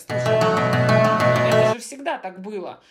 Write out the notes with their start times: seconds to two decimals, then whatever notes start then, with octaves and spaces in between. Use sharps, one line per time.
0.10 B2
0.26 A3
0.41 F#3
0.57 B2
0.73 B2
0.89 A3
1.04 F#3
1.20 B2
1.36 B2
1.51 A3